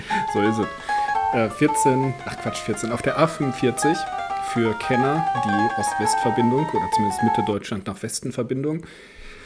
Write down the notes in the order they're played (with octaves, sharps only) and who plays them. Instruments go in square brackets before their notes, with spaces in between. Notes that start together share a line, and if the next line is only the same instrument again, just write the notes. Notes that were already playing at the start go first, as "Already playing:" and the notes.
[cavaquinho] G#4 A5
G#4
G#5
C#5
C#5 E5
C#5
G#5
C#5
G#5
A4 G5
F4
D5
A4
A4
F4
F4 F#5
F4
D#5
F4
F4 F5
F4 E5
D5 D#5
D#5 E5
G4
G4
D#5
G#5
D#5 G5
F#5
G4
F5
G4 E5
D#5
F5
A#4
D#5 G5
G#5
G4
G5
G4 G#5
G5
C#5 G#5
C#5 G5
G#5
C#5 G5
G#5
D#4 G5
A4 G#5
G5
D#4
A4
D#4 A#5
B5
A4 A#5
A4 A5
F#4
G#5
A4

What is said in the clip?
So ist es. Äh, 14, ach Quatsch, 14. Auf der A45 für Kenner die Ost-West-Verbindung oder zumindest Mitte Deutschland nach Westen-Verbindung